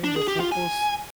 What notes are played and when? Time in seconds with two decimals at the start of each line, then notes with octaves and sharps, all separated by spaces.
0.04 D4
0.16 G#4
0.28 G4
0.40 F4
0.52 G#5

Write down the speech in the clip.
Dingen der Fokus